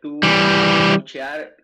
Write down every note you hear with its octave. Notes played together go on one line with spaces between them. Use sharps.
E3 G3